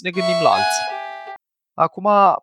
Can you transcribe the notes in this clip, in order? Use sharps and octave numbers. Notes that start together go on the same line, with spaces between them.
E5 C#6
F#5 G#5
G4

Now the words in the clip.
ne gândim la alții. Acum,